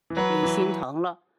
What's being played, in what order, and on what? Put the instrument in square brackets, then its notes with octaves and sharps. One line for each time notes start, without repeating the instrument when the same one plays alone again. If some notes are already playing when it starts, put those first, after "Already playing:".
[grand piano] E3
[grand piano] F#3 [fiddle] B4
[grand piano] E3